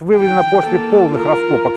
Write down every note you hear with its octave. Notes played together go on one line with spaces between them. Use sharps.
G5
A#3 A4
F4 A#4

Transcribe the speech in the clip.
выявлена после полных раскопок